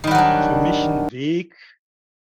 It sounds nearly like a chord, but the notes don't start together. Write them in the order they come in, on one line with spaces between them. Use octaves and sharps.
D#3 G3 F#4 F#3 D4